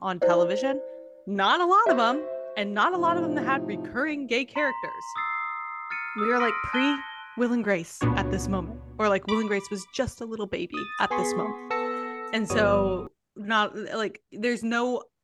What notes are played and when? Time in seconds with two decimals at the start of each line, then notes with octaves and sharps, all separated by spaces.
0.22 E4 C5 D5
1.86 F#4 C5 E5
2.94 A2 C3 F3 D#4
4.56 A#5 C6 B6
5.16 D#6 E6 A6 C7
5.90 F6 A6 C#7 D#7
6.18 D#6 E6
6.40 C6 F6 A#6 B6 D7 D#7
6.73 A5 F#6 G#6 A#6 D#7 G7
8.01 C#2 A#2 B3 D4 F#4 C#5
9.28 B5 D6
10.74 D#6 A6
11.10 B3 G#4 C6 C#6 B6
11.70 B3 A4 E6 A#6 C#7
12.50 G1 F3 G3 B3 C#5 D#6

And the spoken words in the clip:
on television. Not a lot of them, and not a lot of them that had recurring gay characters. We are like pre Will and Grace at this moment, or like Will and Grace was just a little baby at this moment. And so, not like there's no